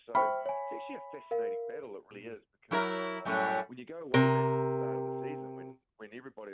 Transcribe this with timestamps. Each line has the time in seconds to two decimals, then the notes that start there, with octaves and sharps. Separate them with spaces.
0.15 C5 E5 G5 B5 C#6 F6
0.46 C#5 G#5
1.31 A#4 F5
2.71 F#3 E4 A#4
3.25 F#2 A2 G3
4.14 C3 A#4